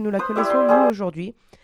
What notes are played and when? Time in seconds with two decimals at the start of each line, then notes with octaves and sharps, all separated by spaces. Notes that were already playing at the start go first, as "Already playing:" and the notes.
0.19 B4 C5 D#6
0.36 E4 G4 D5 E5
0.50 C6
0.68 G3 G#4 C5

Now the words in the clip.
nous la connaissons nous aujourd'hui.